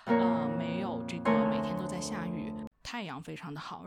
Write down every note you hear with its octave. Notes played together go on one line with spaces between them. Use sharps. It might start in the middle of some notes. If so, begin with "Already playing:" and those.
F2 A#2 A#3 A#4 C#5
D2 A3 A#4 C#5 G#5 C6